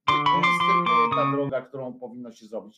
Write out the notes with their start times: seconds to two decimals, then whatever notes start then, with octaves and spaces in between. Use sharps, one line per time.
0.08 D3 C6 D6
0.26 B5 C#6
0.34 F3
0.43 C6 D6
0.60 F3 C6 D6
0.86 A#3 C6 D6
1.11 C#3 C#6 D#6